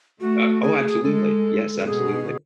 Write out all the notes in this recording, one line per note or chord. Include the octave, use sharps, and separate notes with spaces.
A3 F#4
G#4
G#3 A4
B2 G#4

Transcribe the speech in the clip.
Uh, oh absolutely. Yes absolutely.